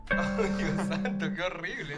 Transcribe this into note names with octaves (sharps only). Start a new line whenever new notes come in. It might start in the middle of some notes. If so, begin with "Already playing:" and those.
G3 C5 C#5